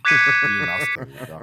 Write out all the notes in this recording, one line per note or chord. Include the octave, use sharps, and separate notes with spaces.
D6 F#6 G#6 B6 C#7 D#7